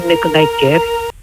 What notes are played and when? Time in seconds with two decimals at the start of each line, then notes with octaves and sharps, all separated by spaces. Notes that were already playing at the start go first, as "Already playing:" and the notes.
Already playing: A#4
0.08 A#5
0.34 A#5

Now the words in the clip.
mine când ai chef.